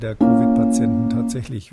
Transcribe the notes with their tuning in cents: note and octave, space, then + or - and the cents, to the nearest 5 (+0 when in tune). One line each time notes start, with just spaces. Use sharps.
A#3 +0 C#4 +0 E4 +30